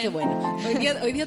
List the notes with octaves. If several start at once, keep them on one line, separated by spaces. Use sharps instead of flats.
F3 A3 C4 D#4 G5 A#5
A5 C6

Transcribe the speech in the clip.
qué bueno. Hoy día, hoy día